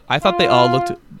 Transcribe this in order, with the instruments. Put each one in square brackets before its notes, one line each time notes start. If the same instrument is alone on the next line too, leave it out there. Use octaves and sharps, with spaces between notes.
[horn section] F4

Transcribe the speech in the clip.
I thought they all looked